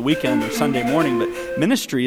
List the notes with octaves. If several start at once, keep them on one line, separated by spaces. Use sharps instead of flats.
C5
D4
A4
A#3
F5
B4
F4
C5